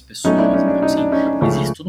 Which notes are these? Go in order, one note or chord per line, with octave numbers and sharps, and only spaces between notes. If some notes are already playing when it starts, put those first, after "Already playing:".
B1 B2 F#3 A3 C#4 D#4
D4 E4
C#4 D#4
D4
C#4 D#4
D4
C#4 D#4
C#4
C#2 C#3 F3 A3 C#4